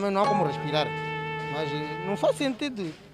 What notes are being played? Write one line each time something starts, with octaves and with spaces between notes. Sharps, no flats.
D#2 A4 C#5 G#5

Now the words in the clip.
mesmo, não há como respirar. Mas não faz sentido